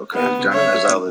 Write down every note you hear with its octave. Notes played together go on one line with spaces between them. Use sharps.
B3
C#5 E5